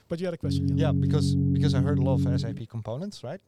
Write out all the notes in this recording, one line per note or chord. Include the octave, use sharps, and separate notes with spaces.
F#2 C#3